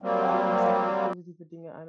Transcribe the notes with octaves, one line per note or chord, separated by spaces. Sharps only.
F#3 G3 A#3 C4